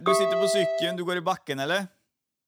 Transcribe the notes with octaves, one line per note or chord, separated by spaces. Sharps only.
G4 E5 D#6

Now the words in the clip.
Du sitter på cykeln, du går i backen eller?